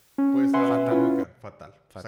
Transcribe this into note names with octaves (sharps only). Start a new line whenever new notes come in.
C#4
B4 E5 F#5 G#5 C6
C#4 E4 F4 B4